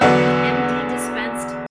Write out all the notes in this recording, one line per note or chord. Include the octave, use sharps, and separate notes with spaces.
E2 D3 F#3 B3 D4 F#5